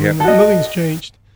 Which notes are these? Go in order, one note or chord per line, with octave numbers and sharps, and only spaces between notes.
F#4 A4 D#5